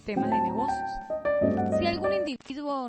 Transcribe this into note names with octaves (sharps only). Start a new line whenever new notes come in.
A2 F#3 C4 G5
A5
A#5
A5
G5
D#5
D5
G2 F#3 A3 C4 D#5
F#5
D#5
D5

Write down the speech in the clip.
temas de negocios. Si algún individuo